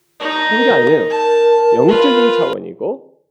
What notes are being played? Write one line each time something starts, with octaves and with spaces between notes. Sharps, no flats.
D#4
A#4
A5
F4 B4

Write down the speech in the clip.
다른 게 아니에요. 영적인 차원이고